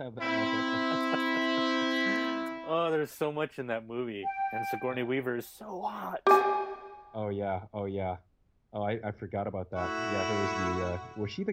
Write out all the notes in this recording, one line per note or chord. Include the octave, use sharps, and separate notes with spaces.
C4 E4
G5
G4 G#5
A3 E4 F#4